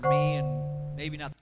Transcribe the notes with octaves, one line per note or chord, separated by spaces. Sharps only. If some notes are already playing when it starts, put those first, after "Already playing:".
D3 C5 F#5 C#6